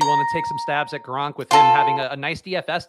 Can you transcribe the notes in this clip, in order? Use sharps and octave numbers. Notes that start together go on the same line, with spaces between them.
A#5
F4 A4